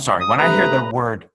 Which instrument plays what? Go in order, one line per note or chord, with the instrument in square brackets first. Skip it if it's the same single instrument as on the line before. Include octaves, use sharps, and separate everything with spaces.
[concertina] D#6
[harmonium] G2 C3 A3 [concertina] B4 A#5